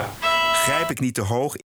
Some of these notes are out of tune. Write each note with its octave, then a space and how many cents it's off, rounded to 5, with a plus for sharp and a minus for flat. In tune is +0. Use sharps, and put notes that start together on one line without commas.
E5 +0 B5 +0